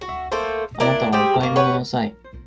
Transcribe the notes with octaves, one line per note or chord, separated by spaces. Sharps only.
F#4
A3 A#3 A4 C5
A#3 D4 E4 D5
G3 G4 G#4 C5
B2 A#3
G3 B4 C#5 F#5